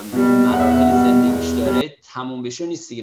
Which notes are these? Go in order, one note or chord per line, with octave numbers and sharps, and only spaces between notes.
B2 G3
E2 F#5
E5
F#5
B2 G3
E2
B2 G3